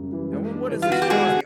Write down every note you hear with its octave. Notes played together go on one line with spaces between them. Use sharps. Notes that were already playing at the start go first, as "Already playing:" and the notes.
Already playing: F#2 C#3 G3
E3
G#3
D4
E3
F4
B3 F#4
G4
G#3 F#4 G#4